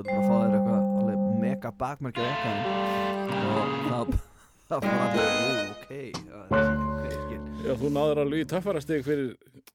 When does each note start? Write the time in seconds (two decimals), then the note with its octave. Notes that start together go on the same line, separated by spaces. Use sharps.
0.05 G3 C5
2.17 A3 F4
2.65 G3
3.29 A#2 C#3
3.55 G#4
4.82 A2 G3 G#3 F5
5.14 A#3 B3 F4 A4 D#5 G5 F#6
6.50 D2 C#5 C6 F#6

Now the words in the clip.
Þetta er bara að fá þér eitthvað mega bakmerki á jakkaðin og það það var allir, ú, ok já, þessi, ok, skil Já, þú náður alveg í töffarastig fyrir